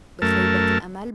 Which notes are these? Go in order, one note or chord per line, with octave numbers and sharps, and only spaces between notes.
F#2 A3 A#4 A5